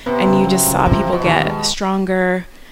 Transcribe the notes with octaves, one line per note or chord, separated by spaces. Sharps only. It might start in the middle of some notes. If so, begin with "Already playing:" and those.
C3 B3
C#3
F#3
C#2
C3 F3
F3
B2
D#2
B2
G#3